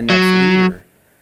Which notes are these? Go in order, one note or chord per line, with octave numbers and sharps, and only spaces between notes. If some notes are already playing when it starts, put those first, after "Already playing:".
F#3